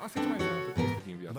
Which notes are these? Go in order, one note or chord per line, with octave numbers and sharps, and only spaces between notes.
B3 C4 D4 A4
F#4 A4 C#5
G#2 B2 B3 A#4